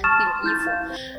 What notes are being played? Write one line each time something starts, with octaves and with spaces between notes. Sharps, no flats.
A5 C#6 D#6 F6 A6 E7
C6
E4 G6 A6
F5